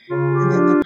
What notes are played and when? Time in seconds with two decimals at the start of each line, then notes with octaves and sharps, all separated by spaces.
0.10 C#3 F4
0.31 G4
0.52 D4